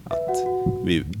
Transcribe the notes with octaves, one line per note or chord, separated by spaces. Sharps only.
B4 E5
F#4 F#5
F#4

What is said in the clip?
Att vi